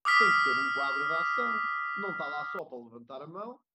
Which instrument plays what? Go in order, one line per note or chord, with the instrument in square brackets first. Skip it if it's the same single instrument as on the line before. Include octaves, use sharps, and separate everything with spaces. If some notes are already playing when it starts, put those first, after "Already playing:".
[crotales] D6 D#6 F6 B6